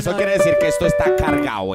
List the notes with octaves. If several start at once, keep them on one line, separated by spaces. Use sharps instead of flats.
D5
D5
B4
D5
F#4
D4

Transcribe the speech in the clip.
Eso anónimo. quiere decir que esto está cargado,